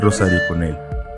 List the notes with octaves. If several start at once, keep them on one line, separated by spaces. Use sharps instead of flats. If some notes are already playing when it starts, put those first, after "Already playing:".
A4
C#5
E4
D5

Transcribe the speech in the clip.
rosario con él.